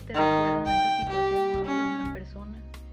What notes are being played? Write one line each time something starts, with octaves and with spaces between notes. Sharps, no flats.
D#3
G5
G4
C#4